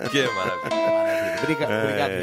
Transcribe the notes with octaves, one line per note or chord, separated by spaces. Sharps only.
D#5
C5
E4
A#4